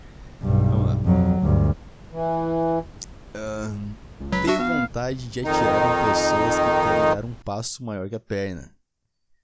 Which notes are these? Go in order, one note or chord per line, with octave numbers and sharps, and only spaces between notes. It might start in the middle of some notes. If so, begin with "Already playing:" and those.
B1 G2
F2 F#3
D2 G2
E3
C#2
F#3 B4
D4 F#4 E5
B3 F5
F2 D#3 D#4